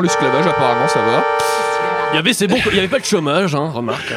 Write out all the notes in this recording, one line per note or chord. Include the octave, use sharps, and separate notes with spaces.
A4 A#4 D5 G5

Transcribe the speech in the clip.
l'esclavage apparemment ça va. Il y avait, c'est bon, il y avait pas de chômage, hein, remarque.